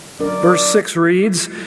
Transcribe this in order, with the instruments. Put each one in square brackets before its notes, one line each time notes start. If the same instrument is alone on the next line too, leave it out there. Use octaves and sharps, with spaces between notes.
[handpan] F#3 D4 A#4 [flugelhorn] D5